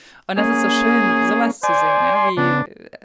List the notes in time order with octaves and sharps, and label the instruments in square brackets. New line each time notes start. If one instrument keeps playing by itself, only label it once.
[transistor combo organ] A#3 C#4 [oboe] G#4
[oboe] C5 [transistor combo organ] D5 G#5
[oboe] C6
[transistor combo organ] C#3 B3 [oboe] D4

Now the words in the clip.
Und das ist so schön, sowas zu sehen, ja, wie,